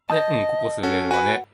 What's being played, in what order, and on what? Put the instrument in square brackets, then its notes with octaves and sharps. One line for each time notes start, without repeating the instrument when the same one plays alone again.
[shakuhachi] D#5 [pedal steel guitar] A5 D#6 G6
[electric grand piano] C#4 F#4 A4
[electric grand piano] F#4 B4 [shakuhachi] F#5 [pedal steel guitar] G#5